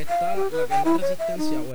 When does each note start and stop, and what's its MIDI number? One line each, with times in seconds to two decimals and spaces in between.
0.09 0.33 77
0.36 0.48 67
0.52 0.64 71
0.70 0.82 79
0.85 0.96 64
1.01 1.12 73
1.19 1.34 76
1.38 1.58 63